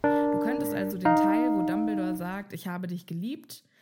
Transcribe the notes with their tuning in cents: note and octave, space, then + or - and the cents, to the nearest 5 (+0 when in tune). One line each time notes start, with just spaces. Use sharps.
D4 -5 A#4 +0
D#4 +0 F5 +15